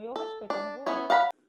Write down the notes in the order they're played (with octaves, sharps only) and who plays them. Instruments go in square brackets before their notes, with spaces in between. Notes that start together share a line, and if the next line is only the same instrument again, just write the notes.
[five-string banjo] A4
D4
B3 C#4 E4 C#5
F5 F#5 A#5 B5